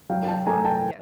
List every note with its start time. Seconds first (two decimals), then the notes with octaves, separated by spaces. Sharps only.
0.09 F#3 F5 G5
0.28 G5 A5
0.46 A3 G#5 A#5
0.64 G5 A5